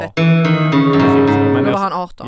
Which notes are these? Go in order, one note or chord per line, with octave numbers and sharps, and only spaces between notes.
E3
D#3
C#3
F#2
G#2
G#2